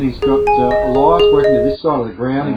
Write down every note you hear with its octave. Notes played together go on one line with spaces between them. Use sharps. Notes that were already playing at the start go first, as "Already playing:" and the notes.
G#4
G#5
D#5
G#4
G#4
D#5